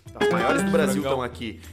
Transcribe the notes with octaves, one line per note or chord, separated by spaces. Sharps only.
G#4
F3
G4
C#4
G3